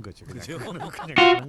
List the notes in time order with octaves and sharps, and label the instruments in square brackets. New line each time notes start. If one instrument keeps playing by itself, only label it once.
[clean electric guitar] F4 [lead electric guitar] F#4